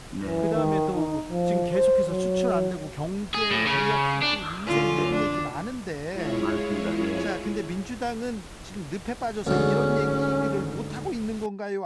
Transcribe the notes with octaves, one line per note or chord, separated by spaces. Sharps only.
E3
D#3
D#4
F3
C5
F#3
G#4
A2
C#3
D4
D3 C#4 F4
D4
G#3 E4 F4 G#4 C#5
D2 G#2 C#4